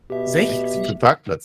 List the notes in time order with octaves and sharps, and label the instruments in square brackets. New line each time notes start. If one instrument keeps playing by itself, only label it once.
[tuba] B2 [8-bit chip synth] G4 E5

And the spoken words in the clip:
60 für Parkplatz.